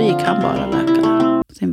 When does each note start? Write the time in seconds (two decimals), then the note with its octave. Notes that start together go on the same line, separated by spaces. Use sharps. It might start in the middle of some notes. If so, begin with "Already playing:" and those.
Already playing: D3 F3 C4
0.09 F4
0.26 C4
0.41 C3
0.56 G3
0.72 E4
0.87 E4
1.03 A3
1.20 C4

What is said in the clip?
gick han bara läkare sin